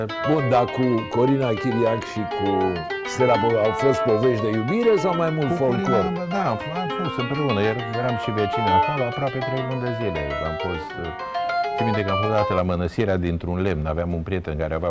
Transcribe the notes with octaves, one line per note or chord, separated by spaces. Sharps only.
E4
C#5
G4
C5
D#4
C5
D#4
A4
D4
D5
G4
B4
D#4
F4
A#3
G#4
A#3
B4
F4
G4
B3
A4
D4
F#4
A3
E4
A3
C5
D#4
C#5
F#4
C#5
D#4
A4
C4
F#4
A#3
D5
F#4
E5
G#4
C5
F4
C5
D#4
G#4
C4
A#4
C#4
A#4
C#4
G4
A#3
F4
A#3
D5
F4
A4
D4
D#5
F#4
D5
G4
E4
A#3
B4
E4
B4
D#4
E5
G4
A#4
D4
F#4
A#3
C5
F4
F5
G#4
B4
E4
D5
G#4
C5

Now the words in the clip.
Bun, dar cu Corina Chiriac și cu Stella Po- au fost povești de iubire sau mai mult Cu folclor? Corina, da, am, am fost împreună, er- eram și vecini acolo, aproape trei luni de zile. Am fost, uh, țin minte că am fost dată la mănăsirea dintr-un lemn, aveam un prieten care avea